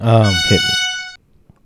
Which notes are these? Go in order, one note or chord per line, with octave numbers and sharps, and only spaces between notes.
F#5